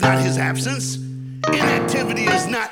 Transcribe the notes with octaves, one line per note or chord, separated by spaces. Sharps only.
C3 A4
D#2 D#5
G#1 F2 A#2
F#4 F#5